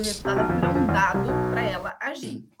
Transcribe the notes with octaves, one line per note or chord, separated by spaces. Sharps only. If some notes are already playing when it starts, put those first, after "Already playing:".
C3
B1 B2
F2 F3
F2 F3
F2 F3
E2 E3
C2 C3
B1 B2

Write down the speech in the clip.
resultado, aquilo é um dado para ela agir.